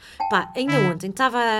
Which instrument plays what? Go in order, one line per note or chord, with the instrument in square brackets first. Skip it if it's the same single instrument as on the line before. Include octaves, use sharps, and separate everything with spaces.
[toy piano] F#5 G5 A5
[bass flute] D3 [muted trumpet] E4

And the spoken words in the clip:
Pá, ainda ontem estava.